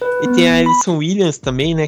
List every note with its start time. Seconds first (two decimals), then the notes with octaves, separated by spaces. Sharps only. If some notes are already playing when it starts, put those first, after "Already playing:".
0.02 B4
0.25 B3
0.66 B5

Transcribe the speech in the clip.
E tem a Alison Williams também, né?